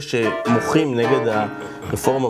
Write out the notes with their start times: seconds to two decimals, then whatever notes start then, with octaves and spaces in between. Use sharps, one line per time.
0.22 F4 G4 A#4 D5 E5
0.45 E3 G3 D4 E4 A4
1.02 D3 D#4 E4 A4 D5 G5
1.30 G2 A#2 C#3 D#4
2.04 E2 G#3 B3 A#5